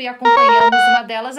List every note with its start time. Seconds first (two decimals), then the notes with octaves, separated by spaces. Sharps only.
0.25 A#4
0.37 C#5
0.49 A#4
0.60 A#4
0.72 F#5